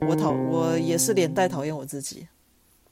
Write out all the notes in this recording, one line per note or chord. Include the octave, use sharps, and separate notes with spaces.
D#3
C3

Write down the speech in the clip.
我讨我也是连带讨厌我自己。